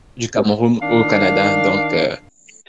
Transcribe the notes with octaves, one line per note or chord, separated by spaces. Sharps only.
D#3 D4 F5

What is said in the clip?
du Cameroun au Canada? Donc, euh,